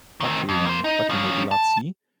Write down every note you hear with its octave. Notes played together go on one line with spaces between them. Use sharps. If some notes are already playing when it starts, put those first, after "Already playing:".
D#3 C4
F2
A#3 C5
D#4
F3 C#4
A5